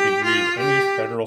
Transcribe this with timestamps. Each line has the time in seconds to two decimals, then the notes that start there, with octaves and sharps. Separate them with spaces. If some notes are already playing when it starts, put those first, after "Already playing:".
Already playing: G4
0.24 F4
0.59 G4